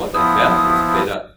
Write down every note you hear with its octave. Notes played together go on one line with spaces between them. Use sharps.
F3 B3 E4 D#6